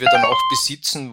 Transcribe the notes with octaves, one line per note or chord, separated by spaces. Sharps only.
F5
G5
C#5
C6